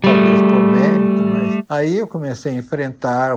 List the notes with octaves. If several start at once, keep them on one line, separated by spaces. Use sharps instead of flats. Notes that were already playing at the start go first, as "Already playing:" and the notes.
G3 A3